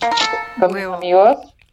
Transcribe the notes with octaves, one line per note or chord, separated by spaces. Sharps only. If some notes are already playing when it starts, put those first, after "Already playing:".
A#3
A#4
A4